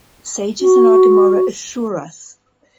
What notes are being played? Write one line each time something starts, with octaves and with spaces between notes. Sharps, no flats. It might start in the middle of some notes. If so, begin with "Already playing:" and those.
F#4